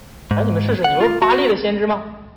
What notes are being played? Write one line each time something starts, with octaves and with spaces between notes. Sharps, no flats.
G#2
F#5
F4
F#4